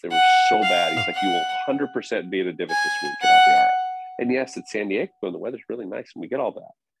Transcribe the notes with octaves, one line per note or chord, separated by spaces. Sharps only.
F#5
F5
F#5
G#5
F#5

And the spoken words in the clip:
They were so bad. He's oh. like, you will 100% be in a divot this week at Aviara. And yes, it's San Diego and the weather's really nice and we get all that.